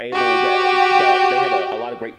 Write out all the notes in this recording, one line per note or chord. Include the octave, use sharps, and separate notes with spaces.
F#4 G4